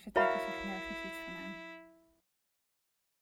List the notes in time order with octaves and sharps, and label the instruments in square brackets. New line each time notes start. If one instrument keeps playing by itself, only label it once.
[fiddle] E4 [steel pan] F#4 A#4 F5 [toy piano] C#5 E5 B5